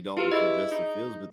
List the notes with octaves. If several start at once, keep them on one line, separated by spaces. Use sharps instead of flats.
E4 F4 G4 B4
E4 G#4 D#5
D#4